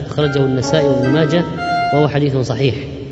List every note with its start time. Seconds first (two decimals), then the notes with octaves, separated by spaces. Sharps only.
0.21 F5 G5 F6
0.61 A3 C#4 D4
1.03 D#4 E5 G6
1.57 F5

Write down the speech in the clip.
أخرجه النسائي وابن ماجه وهو حديث صحيح.